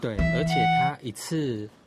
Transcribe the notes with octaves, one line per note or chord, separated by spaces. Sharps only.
E3 E5
F#5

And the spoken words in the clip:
对，而且它一次